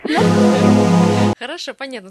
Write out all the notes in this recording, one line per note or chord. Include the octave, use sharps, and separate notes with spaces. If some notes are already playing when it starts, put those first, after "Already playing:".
G#2 F3 G#3 B3